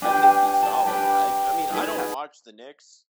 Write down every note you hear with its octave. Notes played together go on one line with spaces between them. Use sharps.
D4 G4 B4 G#5
G5
G#5
A5
G#5
D4 G4 B4 G5
D#4 G#4 B4